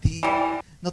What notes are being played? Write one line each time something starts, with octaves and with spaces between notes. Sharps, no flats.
E3 G3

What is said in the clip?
ti, no